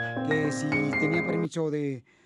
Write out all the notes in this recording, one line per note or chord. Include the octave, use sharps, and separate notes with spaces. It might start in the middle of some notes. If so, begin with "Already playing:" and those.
Already playing: A#2 G#6
C4
A#6
C4
G#3 C#7
C7
G#3
C7
G#3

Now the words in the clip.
que si tenía permiso de,